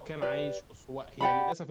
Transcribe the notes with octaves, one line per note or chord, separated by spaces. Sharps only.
G4 B4 D5
G4 D5 F#5 B5